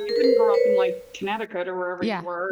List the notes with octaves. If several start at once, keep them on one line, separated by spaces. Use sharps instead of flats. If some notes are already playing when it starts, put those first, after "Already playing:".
Already playing: G#4
A#4
B4
A#4 C5
B4 C#5